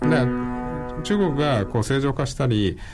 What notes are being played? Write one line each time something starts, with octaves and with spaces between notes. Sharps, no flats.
B2 B3